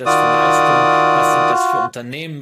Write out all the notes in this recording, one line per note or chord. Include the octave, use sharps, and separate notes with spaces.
D#3 F4 F#4 D5 D#6